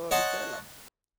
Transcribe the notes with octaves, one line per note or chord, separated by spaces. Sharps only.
C#5 D#5 F#5 A5 C6